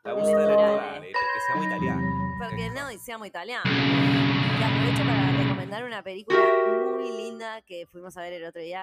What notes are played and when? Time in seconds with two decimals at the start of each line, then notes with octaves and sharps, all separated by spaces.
0.05 G#2
0.19 F#2
0.33 D#5
0.49 G#3
0.61 G4
1.14 B4 C#5 B5 A#6
1.28 C6 G6
1.54 F#3 D#4
1.79 E2 G#2 C3
2.52 A#1
3.65 B1 C#3
6.30 F#4 G4 A#4 E5